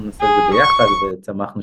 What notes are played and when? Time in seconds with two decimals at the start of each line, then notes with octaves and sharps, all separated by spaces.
0.21 G#4
0.54 C#6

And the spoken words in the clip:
נעשה את זה ביחד, וצמחנו